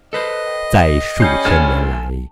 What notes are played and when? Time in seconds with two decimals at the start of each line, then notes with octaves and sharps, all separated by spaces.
0.13 A4 B4 C5 D#5
1.20 G3 C#4 G6 C7
1.45 D2 A4 C5 G#5 F6 G#6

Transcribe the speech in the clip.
在数千年来